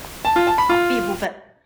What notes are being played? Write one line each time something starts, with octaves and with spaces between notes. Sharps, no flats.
A5
F4
A5
B5
F4